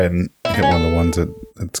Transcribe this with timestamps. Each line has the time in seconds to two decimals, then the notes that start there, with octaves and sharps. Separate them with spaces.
0.45 E4
0.54 A#3
0.62 C#4
0.71 A4